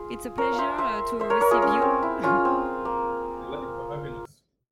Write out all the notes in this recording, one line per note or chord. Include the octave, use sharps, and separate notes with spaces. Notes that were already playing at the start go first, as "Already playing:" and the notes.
Already playing: F4 G#4
A#4 C#5
F5
C5 E5
C5 E5
C5 E5
A#4 C#5
A#4 C#5
F4 G#4
C#4
C4
E4
C#4 F4
C4
A#3